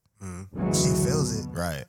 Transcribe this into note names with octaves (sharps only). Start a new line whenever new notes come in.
F#1 D2 E3 F#3 G#3
B2